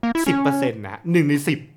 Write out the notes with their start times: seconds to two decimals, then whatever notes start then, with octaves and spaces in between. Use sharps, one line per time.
0.03 A#3
0.15 E4
0.27 C#4